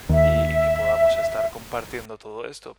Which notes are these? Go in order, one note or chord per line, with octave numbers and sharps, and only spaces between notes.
D#2 E5